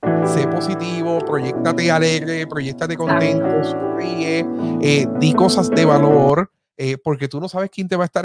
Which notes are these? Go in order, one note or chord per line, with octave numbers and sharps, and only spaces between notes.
A2 E3 D4 F#4
E4 G4
F#4 A4
F#4 A4
D4 F#4
B2 C#4 E4
A2 E3 C#4 E4
D4 F#4
E4 G4
C#4 E4
B3
A2 E3 B3 D4
A3 C#4
B3
A3
A3 C#4
C#4 E4
B2 D4 F#4